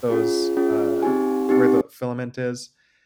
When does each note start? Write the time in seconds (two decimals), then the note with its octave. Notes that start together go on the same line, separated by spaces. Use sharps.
0.10 C#4 F4 G#4
0.57 C#4 F4 G#4
1.02 C4 D#4 G4 G#5
1.49 C4 D#4 G4